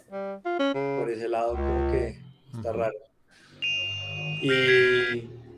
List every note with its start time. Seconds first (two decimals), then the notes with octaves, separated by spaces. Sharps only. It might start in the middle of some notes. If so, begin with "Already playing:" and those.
0.12 G3
0.45 F4
0.59 C#4
0.74 C#3
1.51 C#2
3.62 D#7 F7
4.49 F6 G6 A#6 C7 D7
4.68 G#6 B6 D7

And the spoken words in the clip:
por ese lado, como que está raro. Y